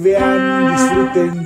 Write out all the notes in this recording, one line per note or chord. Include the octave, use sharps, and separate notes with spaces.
C4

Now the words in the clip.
vean, disfruten